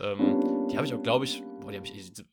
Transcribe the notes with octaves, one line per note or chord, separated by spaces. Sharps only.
G3 A#3 B3 C#4 D4 F4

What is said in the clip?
Ähm, die habe ich auch, glaube ich, boah, die habe ich,